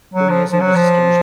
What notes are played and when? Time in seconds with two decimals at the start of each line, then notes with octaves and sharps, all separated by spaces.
0.14 F#3
0.30 F3
0.52 F3
0.60 F#3
0.76 F3